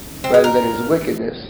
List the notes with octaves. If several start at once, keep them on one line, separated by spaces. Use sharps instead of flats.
C4
G#3
A#4